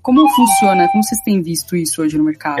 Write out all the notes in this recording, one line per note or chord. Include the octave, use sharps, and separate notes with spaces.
C#6
G#5
B5
A#5
G5